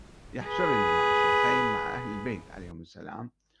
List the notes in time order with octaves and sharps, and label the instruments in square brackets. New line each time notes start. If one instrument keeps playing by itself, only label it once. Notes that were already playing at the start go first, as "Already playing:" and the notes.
[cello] G#4 B4